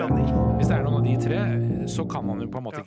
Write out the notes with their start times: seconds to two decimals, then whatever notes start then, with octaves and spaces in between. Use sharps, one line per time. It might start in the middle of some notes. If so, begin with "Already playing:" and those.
Already playing: C4
0.10 D2
0.35 A#1
0.62 A#1
0.89 A#2
1.16 A#2 D4
1.43 A#2
1.70 A#1
1.97 G2
2.23 G2